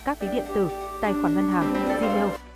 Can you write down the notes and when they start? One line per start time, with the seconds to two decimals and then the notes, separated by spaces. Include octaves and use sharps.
0.21 D4 G4
0.49 G4
1.05 D4
1.61 G3 C4
1.75 G3 C4
1.89 A4 D5
2.03 C5 F5